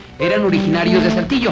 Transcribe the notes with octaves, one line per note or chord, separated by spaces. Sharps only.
C5
G3
A3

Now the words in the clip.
eran originarios de Saltillo.